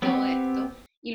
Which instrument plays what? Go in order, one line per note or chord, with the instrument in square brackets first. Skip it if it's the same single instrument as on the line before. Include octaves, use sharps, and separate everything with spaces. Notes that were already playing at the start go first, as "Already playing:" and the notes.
[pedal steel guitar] B3 C4 G4